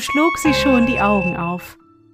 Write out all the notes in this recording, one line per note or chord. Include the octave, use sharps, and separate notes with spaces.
C#6
C#2 C5 G#5 E7